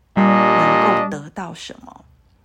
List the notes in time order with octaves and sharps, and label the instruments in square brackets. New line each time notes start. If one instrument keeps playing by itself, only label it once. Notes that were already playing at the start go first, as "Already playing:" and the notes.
[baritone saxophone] A#2 [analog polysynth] G3 [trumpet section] D4 D#5